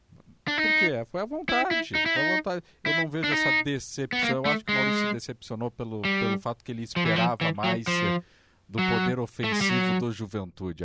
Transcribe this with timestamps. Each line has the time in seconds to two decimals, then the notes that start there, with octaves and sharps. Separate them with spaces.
0.48 D4
0.58 D#4
1.49 E4
1.71 E4
1.95 D#4
2.06 E4
2.16 D#4
2.86 E4
3.24 D4
3.31 D#4
4.13 B3
4.23 A#3
4.45 A3
4.69 G#3
6.05 G3
6.96 F3
7.06 E3
7.16 F3
7.41 E3
7.64 F#3
7.87 F3
8.79 F#3
9.44 A3
9.52 G#3
9.61 G3
9.69 F#3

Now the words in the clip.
Por quê? Foi à vontade. Foi à vontade. Eu não vejo essa decepção. Eu acho que o Maurício se decepcionou pelo, pelo fato que ele esperava mais do poder ofensivo do Juventude.